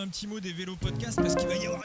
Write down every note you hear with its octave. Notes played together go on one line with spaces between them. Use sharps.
A1 A#2 C#3
C2 F3 C#4 F4 D#5
C5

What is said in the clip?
un petit mot des vélos podcasts parce qu'il va y avoir